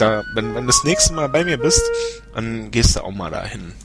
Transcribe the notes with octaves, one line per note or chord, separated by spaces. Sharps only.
F#6
G#4
C#6
D#5
D#6
G6
A#4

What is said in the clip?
Da, wenn, wenn das nächste Mal bei mir bist, dann gehst du auch mal dahin.